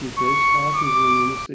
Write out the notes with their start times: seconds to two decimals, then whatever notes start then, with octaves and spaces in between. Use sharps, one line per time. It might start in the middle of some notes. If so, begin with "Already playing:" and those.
0.18 C#6
0.75 D6